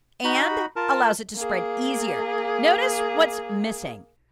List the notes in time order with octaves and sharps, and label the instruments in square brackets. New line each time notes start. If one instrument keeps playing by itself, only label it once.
[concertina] D#4 F#4 B5
F4 A#4 A5
[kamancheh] A#3 G#4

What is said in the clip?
and allows it to spread easier. Notice what's missing